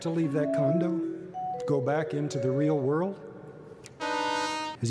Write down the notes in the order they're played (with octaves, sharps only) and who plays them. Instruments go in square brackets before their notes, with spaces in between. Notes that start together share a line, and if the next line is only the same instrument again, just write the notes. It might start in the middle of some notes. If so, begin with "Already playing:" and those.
[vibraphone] C#4
E5
E4
F#4
F#5
B4
A#4
F#4
C#5
[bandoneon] D4 B4 [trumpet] D#4